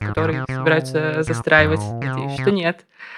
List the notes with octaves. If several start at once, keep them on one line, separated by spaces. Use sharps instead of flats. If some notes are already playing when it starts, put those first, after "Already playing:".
G#2
G#2
C3
C3
C#3
C3
A#2
F#2
G#2
A#2
C#3
C3
C#3
C3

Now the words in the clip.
который собираются застраивать, надеюсь, что нет,